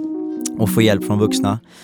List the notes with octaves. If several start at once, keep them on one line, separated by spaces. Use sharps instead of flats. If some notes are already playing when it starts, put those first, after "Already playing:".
Already playing: D#4
F#4
B3
F#3
D#4
F#4
C4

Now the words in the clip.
och få hjälp från vuxna